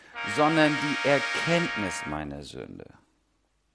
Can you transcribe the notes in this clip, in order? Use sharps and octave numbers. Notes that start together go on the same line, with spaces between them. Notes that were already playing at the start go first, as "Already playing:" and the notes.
A#3 C#4 D#4 A#4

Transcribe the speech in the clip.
sondern die Erkenntnis meiner Sünde.